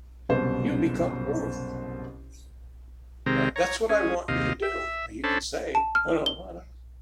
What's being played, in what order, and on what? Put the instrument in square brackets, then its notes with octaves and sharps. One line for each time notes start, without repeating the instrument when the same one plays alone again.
[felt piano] F#1 C2 B2 C5
[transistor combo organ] C3 D#3 G#3 C4 A#5
C#5 A#5
C#4 G#4
D#2 C3 D#5 F5
E5
C#4 D4 A4 C5 A5 B5
[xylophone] A5
F6
G7